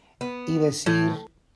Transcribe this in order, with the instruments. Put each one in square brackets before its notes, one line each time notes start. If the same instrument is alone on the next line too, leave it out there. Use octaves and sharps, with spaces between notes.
[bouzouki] B3
A2